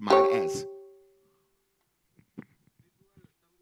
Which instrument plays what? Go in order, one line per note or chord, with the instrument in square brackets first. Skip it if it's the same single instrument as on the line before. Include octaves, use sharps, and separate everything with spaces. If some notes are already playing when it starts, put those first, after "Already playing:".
[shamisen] G4 C#5